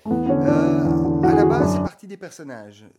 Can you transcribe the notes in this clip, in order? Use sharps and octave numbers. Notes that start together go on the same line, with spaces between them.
A3
E2 B3
B3
D3 C#4
E2 D4
D3
E2
D3
E2 F#4
G#4
D3 F#4
E4
F#2 D4